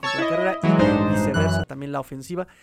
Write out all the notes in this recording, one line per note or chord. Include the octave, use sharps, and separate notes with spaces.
C#5 A5 C#6 E6 G#6
E4 D#5
E3 F#3 G#3
A1 G2 G#3 D4 D#4 C5
F#2 E3 F#6